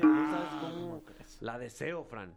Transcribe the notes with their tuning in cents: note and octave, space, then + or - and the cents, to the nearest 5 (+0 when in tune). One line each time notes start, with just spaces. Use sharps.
D#4 -10